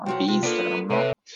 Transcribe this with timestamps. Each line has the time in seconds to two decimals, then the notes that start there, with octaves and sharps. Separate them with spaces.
0.06 B1 F3 F#3 F#4 G5
0.28 C3 F4
0.43 A#3 B3 D4 A4 D5 B6
0.90 C3 A4 B4 C#5 E5